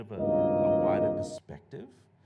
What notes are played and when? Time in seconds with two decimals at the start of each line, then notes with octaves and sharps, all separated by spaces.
0.17 G#1 C#2 G2 A#3 A#4 D#5